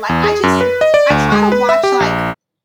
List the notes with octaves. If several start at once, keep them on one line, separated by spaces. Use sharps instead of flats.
E2
G#4
F#2
B4
D#5
D5
D2
G#3
B4
E5
G4
A#1